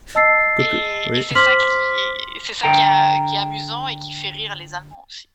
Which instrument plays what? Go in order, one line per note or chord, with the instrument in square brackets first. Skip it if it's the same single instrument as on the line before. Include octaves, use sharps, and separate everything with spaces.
[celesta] D#5 A5 E6 A6 C7
C5 C6 D6 F6 B6 F#7
[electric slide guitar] D3 A4 G5 A#5